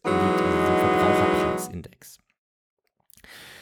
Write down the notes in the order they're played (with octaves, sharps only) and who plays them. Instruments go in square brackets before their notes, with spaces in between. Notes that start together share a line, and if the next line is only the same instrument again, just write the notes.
[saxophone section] E3 F#3 G#3 B3 D#4